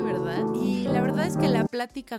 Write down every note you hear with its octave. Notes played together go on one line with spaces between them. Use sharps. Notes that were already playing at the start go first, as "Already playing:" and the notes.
Already playing: C#3 E3 A3 D4 F#4
C#3
E3 A3 D4 F#4
G2
D#3 G3 A#3 C#4
G2
D#3 G3 A#3 C#4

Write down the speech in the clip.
¿verdad? Y la verdad es que la plática